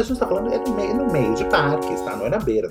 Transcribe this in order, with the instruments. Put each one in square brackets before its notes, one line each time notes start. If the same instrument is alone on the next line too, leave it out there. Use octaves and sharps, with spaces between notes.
[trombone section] C#4 F#4 A#4